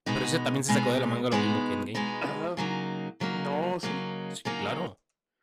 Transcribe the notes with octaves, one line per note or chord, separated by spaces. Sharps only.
B2 G#3 B3 D#4
B2 G#3 B3 D#4
B2 G#3 B3 D#4
B2 G#3 B3 D#4
C#3 F#3 A#3 D#4
C#3 F#3 A#3 D#4
C#3 F#3 A#3 D#4
C#3 F#3 A#3 D#4